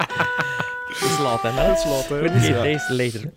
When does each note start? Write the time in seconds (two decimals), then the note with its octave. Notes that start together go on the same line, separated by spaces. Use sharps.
0.10 B4
1.02 G4
1.57 E4
2.28 F4
2.74 F#5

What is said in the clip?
Het is laat, hè? Het is laat, hè, 28 jongens, ja. Days Later.